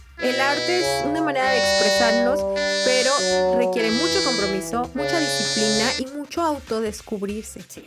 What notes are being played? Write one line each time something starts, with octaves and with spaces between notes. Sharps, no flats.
B2 E4
C#3
G3 F#4
D4
F#3
E3 E4
C#3 D4
C#3